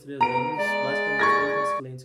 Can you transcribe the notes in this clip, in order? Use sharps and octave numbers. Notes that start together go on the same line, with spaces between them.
B3 A#5 D7
G#3 D5
C#6 G#6 A#6